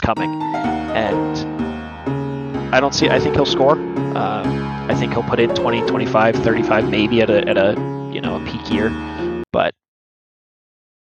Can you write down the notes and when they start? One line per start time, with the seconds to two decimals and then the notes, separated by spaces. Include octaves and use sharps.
0.16 D#3 A#5
0.40 A5
0.54 F5
0.64 D#2 F#5
0.88 D#5
1.06 C5
1.11 D#3 A#4
1.59 D#2
2.06 C#3
2.54 C#2
3.01 C#2 A#4
3.09 A4
3.17 F#4
3.25 A4
3.49 F3
3.96 C#3
4.44 C#2
4.91 C#2
5.39 F3
5.49 C#5
5.59 C5
5.68 A#4
5.77 A4
5.86 C3 F#4
6.33 C#2 F#4
6.40 F4
6.48 D#4
6.55 F4
6.81 C#2 F#4
7.28 F3
7.76 C#3
8.24 D#2
8.71 D#2
9.19 F3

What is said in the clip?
coming, and I don't see. I think he'll score. Uh, I think he'll put in 20, 25, 35, maybe at a at a you know a peak year, but